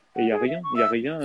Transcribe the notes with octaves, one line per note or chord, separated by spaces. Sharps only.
F#5
G#4
E5
C#6
E5 E6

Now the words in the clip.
Et il y a rien, il y a rien.